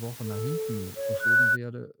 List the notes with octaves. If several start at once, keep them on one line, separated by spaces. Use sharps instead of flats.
A4
C#5
F#6